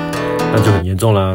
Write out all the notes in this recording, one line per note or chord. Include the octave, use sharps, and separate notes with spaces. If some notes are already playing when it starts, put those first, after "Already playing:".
Already playing: E2 D4
B2 A3
E2 B3
C#4
A3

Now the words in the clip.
那就很严重啦。